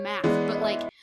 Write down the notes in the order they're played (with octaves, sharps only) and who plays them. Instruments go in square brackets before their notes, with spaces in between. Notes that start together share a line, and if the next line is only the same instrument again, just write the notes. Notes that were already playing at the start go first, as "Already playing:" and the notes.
Already playing: [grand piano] C#5
[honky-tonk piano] E3 G#3 B3 [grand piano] D5
[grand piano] D#5
E5